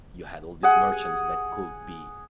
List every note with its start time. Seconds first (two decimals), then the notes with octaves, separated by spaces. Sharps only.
0.63 G#4 F#5